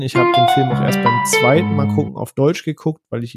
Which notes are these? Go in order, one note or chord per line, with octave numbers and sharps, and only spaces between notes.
F4
F5
F#5
C#2
G3
B5
A4
G#2